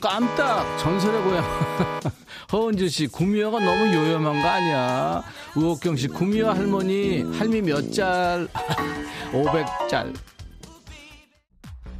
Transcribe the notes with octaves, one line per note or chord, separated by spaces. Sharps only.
D#3 B3 G#4 B4 D5
A4 G#5
G#5 A#5
D#2
E2
E2
A1
A#4 F#5 A5
E2 D3 A4 C#6 A#6
D2
C#5 E5 F#5 G#5 B5 C6
F4 D5 A#5
C4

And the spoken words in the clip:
깜딱, 전설의 고향. 허은주 씨, 구미호가 너무 요염한 거 아니야? 우옥경 씨, 구미호 할머니, 할미 몇 짤? 500짤.